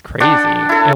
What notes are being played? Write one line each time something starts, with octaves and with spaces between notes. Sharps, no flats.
D4 D5 F#5 G5
E4 A4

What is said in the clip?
crazy. It